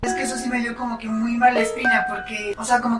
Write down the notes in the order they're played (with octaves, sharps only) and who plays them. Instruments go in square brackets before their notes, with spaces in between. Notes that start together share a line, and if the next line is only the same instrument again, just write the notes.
[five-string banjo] F#4
A4 A#4 D#5
[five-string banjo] F#5 [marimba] G6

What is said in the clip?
es que eso sí me dio como que muy mala espina porque, o sea, como